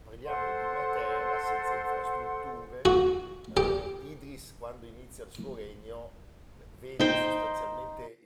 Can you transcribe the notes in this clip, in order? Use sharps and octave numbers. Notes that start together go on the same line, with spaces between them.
A4 C5 F#5 C6
F#4
G4
D#4 C5 G5